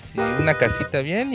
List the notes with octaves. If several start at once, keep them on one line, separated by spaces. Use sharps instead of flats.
G4 A#4 B4 D#5 F5